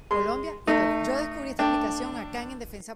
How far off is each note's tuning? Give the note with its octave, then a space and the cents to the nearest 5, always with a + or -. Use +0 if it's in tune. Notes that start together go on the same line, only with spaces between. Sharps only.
G#3 -20 C6 -15
A3 +20 D#4 -20
A3 +30 D4 +5 G5 +0